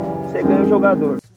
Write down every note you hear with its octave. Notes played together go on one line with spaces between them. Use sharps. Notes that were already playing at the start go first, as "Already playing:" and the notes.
Already playing: F#2 C#3 E3 G3
F#2 D#3 G#3 C4